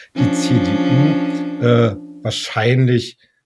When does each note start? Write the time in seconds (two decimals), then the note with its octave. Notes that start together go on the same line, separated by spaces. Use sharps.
0.16 F3 C#4 D4